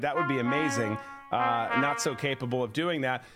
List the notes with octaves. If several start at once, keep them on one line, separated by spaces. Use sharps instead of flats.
F4
C#4
C4
A#3